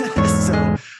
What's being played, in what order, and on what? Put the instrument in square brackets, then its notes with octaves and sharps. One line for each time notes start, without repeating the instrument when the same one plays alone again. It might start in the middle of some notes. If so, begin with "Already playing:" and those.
Already playing: [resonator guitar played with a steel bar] A4
[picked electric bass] E2 G#2 [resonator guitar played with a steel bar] C#5
[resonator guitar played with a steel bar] G#3